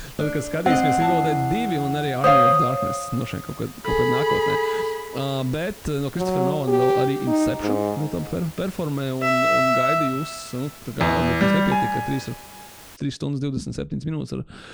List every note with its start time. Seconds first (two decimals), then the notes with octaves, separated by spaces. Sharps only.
0.19 D4
0.66 C4 D#5 F#5
1.00 E2 A5
2.24 C5 C#5 F5 D#6
3.85 G#4 A4 B5
6.18 F#3
6.68 G4
7.27 D#4
7.61 G#2
9.22 E5
11.01 E2
11.41 G3
11.72 G#5